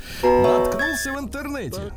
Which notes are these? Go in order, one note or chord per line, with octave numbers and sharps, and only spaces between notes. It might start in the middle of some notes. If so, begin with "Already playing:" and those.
B2 A#5
C#5 E5
G#6 A6